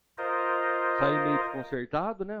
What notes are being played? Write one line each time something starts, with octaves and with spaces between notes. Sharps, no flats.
F4 A#4 C5 D#5